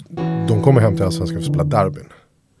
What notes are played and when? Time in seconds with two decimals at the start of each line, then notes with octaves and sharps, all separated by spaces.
0.17 E3 C#4 F#4
1.46 D3